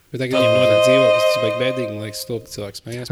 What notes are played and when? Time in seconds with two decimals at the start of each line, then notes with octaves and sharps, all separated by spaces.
0.34 C5 D#5